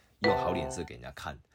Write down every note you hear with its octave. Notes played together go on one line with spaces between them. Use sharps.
C3 B4 F#5 A5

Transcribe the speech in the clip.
用好脸色给人家看，